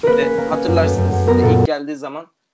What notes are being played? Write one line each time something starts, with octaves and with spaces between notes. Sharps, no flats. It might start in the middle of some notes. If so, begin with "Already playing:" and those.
A#3 A#4 B4
C#4
A#3
C#4
F#2
A3
F#2
F#2
B3 A#4
A#2 A4